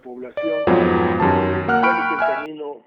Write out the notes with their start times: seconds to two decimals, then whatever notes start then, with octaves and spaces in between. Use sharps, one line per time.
0.37 D5
0.67 F2 G#2 F#3 B3 F4
1.20 F#2 D#3 A5
1.68 A#3 F#5 F6 F#6
1.83 G5 B5 C#6 F6 D7
2.19 E5 G#5 F6